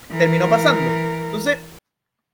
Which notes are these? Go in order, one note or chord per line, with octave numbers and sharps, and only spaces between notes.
E3 A#4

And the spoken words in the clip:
terminó pasando. Entonces,